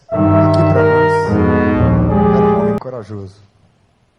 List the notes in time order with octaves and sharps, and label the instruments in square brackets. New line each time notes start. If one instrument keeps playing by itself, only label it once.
[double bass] G2 D#3 [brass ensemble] E5
[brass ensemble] A#4
[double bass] F2 G#2 [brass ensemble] B2
[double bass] A#1 D#2
[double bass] F3 G#3 [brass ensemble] G4 G#4 D5